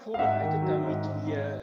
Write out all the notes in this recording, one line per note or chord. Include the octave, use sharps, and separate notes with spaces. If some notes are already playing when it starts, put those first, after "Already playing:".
F5
G#2 E5 F#5
D#3
F#3
G#2
G#2
G#2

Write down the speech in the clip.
vorbereitet, damit wir